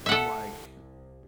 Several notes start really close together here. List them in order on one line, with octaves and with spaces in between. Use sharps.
E5 F#5 A4